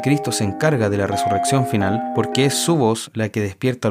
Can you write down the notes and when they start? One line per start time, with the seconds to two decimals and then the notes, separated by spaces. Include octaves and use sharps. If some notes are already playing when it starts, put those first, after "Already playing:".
Already playing: D#5 G5
0.09 G#4
0.26 D#4
0.43 C4
0.60 C4
0.77 G#4
0.95 F4
1.12 C4 F5 G#5
1.30 C4
1.47 G#4
1.63 F4
1.81 B3 D#5 G5
1.98 B3
2.15 G#4
2.32 F4
2.50 B3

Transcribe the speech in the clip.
Cristo se encarga de la resurrección final, porque es su voz la que despierta a